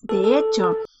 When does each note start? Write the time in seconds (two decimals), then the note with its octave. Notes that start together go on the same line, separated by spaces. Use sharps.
0.09 A4
0.24 A4
0.64 A4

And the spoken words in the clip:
De hecho,